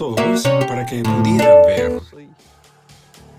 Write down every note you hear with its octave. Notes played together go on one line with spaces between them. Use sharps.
A#3 F#4 E5
C3 C#4 C#5
G4
D2 A2
D4 A4
B3